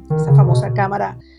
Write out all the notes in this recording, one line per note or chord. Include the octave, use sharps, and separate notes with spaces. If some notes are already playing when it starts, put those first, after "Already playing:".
D#3
C#3
B2